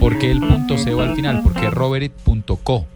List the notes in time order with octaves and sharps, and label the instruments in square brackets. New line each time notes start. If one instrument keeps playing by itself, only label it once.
[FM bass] D4
[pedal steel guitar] C#3 [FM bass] D#4
[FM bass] D4
[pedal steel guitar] E3 A3
[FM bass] B3
[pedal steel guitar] C#3 [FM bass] A#3
[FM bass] D#4
[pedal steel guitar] E3 A3
[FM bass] D#4
[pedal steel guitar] G#3 [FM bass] A#3
[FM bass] F3
[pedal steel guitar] C4 F4 A4
[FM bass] E3